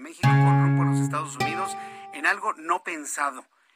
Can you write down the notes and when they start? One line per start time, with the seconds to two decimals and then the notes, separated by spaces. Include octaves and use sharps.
0.23 C#3
1.40 G4